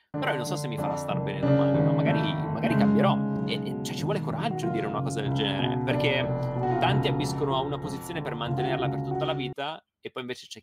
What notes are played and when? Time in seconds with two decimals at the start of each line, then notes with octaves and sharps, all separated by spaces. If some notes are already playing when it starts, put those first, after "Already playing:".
0.14 D3 D4
0.47 D3
0.78 F2 D4
1.10 F#1
1.43 C#3 D4
1.74 G#1
2.06 F2 A3
2.38 D3
2.64 A3
2.70 C#3 G#3
3.03 C#3
3.35 B1
3.67 B2
3.99 G#1
4.30 G#1
4.51 F#4
4.63 F#1 F4
4.95 C#3
5.26 C#2
5.59 B2
5.90 F1 D4
6.23 F1
6.55 B2
6.63 F#4
6.71 F4
6.79 F#4
6.87 C#2
7.18 F2
7.50 F3
7.83 F2
8.15 D3
8.46 C#2 F4
8.58 F#4
8.67 F4
8.78 C#2
9.11 F3 F#4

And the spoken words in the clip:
però io non so se mi farà star bene domani, no? Magari, magari cambierò. E, e, cioè, ci vuole coraggio dire una cosa del genere, perché tanti ambiscono a una posizione per mantenerla per tutta la vita e poi invece c'è